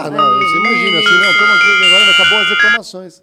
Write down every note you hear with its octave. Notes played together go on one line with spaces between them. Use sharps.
D#6
C#7
C7
F#7
F6
C7
D#6
D7
F7
F#7
F#6
G#6